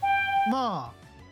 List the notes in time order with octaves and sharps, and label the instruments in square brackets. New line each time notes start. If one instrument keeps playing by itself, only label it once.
[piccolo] G5